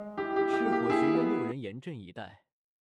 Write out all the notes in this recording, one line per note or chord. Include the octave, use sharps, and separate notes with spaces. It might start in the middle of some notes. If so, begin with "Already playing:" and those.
Already playing: G#3
E4 G4
E4 G4
G4
A#3
G4
E4 G#4
B3